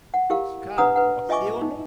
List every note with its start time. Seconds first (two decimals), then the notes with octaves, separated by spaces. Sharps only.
0.14 F#5
0.30 E4 G4 A#4 F5
0.78 D4 B4 F#5 A#5 D#6
0.96 B4 F#5
1.29 F4 D#5 E5 G#5 C#6 D6
1.61 D#4